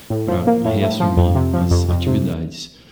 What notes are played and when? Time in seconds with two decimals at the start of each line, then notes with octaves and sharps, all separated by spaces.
0.10 A2
0.28 F3
0.47 A#3
0.65 A2
0.82 A2
1.00 F3
1.17 F2
1.35 C3
1.54 F3
1.71 F2
1.89 F2
2.07 C3